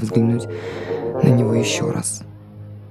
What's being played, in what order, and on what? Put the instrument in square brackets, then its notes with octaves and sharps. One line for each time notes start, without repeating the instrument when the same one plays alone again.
[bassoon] F#2
F2
F#2
F2
F#2
A#2
C3
A#2
C3
C#3
D#3
C#3
D#3
F3
D#3